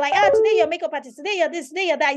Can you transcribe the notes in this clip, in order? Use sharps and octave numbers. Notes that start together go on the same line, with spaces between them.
G5
G#5
D5
C#5
A4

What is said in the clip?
Like, ah, today you're makeup artist, today you're this, today you're that.